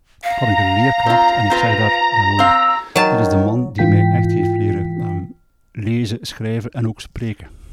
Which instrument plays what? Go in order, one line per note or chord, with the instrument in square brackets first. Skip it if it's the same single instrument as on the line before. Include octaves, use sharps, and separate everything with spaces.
[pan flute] F5 [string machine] A#5
[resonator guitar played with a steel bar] C4 F4
C4 F4 B4
[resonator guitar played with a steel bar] C4 F5 [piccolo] E6
[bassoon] D#3 [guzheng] F#3 A5
[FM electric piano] G#2 E3 F4 G5 B6